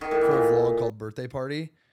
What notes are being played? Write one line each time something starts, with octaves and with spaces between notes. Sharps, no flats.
D#3
A2
E3
A#2